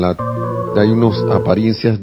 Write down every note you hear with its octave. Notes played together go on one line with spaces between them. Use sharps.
A#2 C5 D5
F3
B4 C#5
F3
A4 B4
A#2
F3
A#2 C5
A4 B4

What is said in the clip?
la, hay unas apariencias